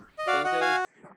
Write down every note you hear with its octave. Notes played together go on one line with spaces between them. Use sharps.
D#5
F#4 D5 F5
F#4 D#5 F#5
F#4 F5 G#5